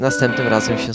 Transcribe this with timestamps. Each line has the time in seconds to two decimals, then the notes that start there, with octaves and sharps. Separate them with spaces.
0.07 D4 B4 F#6
0.29 A2 C4
0.67 E4 B4 E5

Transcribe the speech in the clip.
następnym razem się